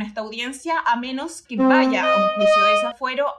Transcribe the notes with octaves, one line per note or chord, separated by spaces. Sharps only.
C4
D#5
D#5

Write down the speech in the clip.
esta audiencia a menos que vaya a un juicio de desafuero